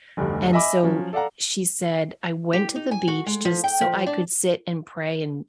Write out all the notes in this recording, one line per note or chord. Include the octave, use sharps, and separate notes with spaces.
F1 D2 G2
D#5 E5 G#5 B5 D6
F3 F#3 C#4
A4 D5 F5 F#5 A#5
G4
D#4
G#5
F#4
G#3
F3
G5
F3
D4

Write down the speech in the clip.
And so she said I went to the beach just so I could sit and pray and